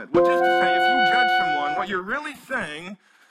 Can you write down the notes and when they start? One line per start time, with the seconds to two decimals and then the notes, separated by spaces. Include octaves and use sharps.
0.15 F4 C5
0.40 F#5